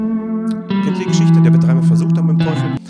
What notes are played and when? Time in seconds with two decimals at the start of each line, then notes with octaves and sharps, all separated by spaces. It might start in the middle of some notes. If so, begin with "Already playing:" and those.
Already playing: A3
0.70 G3
0.89 F#3
1.08 E3
2.40 E3
2.48 D3
2.56 C3